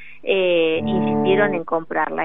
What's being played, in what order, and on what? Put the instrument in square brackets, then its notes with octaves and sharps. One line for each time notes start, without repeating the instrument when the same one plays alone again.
[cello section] A2 [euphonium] D3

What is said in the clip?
eh, insistieron en comprarla.